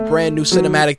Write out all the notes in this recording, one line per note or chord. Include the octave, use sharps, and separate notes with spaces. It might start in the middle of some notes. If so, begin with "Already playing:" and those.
Already playing: A3
F#3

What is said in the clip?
brand new cinematic